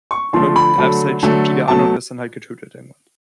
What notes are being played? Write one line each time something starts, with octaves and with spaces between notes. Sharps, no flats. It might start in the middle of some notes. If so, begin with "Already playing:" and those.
C#6
D3 F3 A3 C6
B5
D3 F#3 A3
D3 F#3 A3
B2 F#3 A3 A5